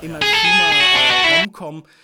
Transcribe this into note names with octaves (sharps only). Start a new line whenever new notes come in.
G#4
A4
G#4
G#4
F#4
D4
F#4
E4